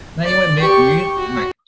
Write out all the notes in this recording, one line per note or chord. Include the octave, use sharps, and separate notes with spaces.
D5
G4 C#6
F#4